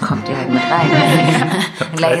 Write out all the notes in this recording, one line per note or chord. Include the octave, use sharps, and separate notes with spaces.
F3 C4 F4
F4 F5
C3 E3 G3 C4 F4 F5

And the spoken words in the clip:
kommt ihr halt mit rein. Gleich